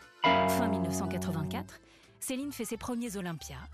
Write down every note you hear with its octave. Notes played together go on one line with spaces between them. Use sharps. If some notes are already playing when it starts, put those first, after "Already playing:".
F#2 C#4 A#4 E5 F5 B5